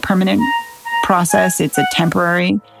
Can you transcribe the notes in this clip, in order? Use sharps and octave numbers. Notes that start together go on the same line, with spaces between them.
A#5
A#5
G#5
F#5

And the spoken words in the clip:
permanent process. It's a temporary